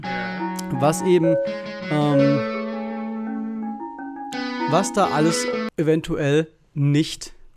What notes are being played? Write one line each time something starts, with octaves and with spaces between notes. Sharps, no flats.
F#3 D4
E4
D4
E4
C#5
G#3
G#3
F#3
G#3
C#5
A3 B4
A4
A4
G#4
D4
D4
C#4
D4
E4
C#4
D4
B3 C#4
E4
D4
B3 G#4
A3
B3 B4
B4
A3 A4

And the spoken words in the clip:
ja. Was eben, ähm, was da alles eventuell nicht